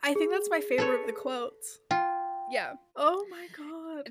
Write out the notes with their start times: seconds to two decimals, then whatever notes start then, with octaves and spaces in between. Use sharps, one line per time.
0.15 G#4
0.78 A4 B4 C#5
1.91 F4 G5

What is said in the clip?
I think that's my favorite of the quotes. Yeah, Oh my God.